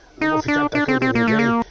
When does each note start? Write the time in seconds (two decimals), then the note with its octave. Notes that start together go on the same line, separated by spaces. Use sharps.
0.21 D#4
0.48 D4
0.75 D4
0.88 C4
1.02 C4
1.15 A#3
1.27 A3
1.39 A#3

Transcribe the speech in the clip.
não vou ficar atacando ninguém